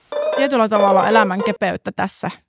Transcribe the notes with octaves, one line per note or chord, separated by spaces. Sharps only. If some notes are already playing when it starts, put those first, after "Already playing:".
D5
D#5
C5 D5
D5
C#5
C5
B4 C#5
A#4 C5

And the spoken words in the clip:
tietyllä tavalla elämän kepeyttä tässä,